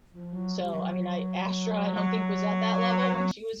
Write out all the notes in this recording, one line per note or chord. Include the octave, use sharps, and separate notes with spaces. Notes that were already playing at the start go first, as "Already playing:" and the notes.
F3
F#3
G3
F#3
F#3
F#3